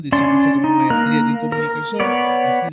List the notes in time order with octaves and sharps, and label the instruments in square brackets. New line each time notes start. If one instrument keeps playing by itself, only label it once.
[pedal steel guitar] C#4 D4 D5 C6
D#4
A#3 A#4 F#6
A#4
B3 C#5 D5